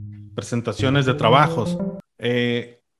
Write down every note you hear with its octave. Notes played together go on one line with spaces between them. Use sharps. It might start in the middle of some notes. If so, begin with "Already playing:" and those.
Already playing: G#2
G#2
C#3
D3
D#3
E3
F3
G3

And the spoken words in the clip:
presentaciones de trabajos. Eh,